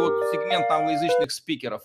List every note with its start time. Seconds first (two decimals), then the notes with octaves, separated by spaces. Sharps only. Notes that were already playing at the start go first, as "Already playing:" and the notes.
Already playing: G4 A#4
0.22 D5
0.51 F5
0.80 F5
1.09 B4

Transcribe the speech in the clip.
вот сегмент англоязычных спикеров?